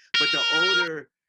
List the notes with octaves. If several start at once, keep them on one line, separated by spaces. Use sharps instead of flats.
A#4